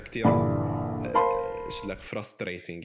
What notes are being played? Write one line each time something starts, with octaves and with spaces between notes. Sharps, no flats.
A#1 G2 D3 E3 D5 B5
A#4 C5 F5 A5 B5 C6